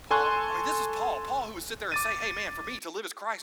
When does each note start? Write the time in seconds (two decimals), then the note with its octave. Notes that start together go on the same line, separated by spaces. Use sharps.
0.11 A4 G#5 C6 C#6 F#6
1.92 D6 A6 D#7